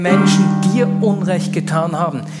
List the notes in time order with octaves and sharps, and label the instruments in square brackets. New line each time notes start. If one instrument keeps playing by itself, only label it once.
[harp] D#3 G3 D4 G4